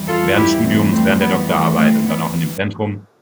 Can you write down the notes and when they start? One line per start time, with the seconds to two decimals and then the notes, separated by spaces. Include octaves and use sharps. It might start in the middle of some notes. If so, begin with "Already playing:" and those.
Already playing: F2 E3 G3
0.08 F4 A4
0.36 E4 G4
0.64 A3 C4
0.92 A3 C4
1.21 B3
1.48 A3
1.76 A3 C4
2.04 B3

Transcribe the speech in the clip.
Während des Studiums, während der Doktorarbeit und dann auch in dem Zentrum.